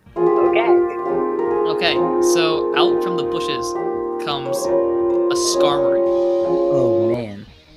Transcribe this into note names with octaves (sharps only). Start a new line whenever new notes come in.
F3 A#3 F4 G#4
G4
F4
G4
F4
F4
F3 G#3 C4 D#4 G4
A#4
G#4
F3 G#3 C4 D#4 F4
F4
A#3 D#4 G4
A#3 D#4 G4
C#5
C5
G3 C#4 F4 A#4
C5
D#5
G3 C#4 F4 C#5
F3 G#3 C#4 F4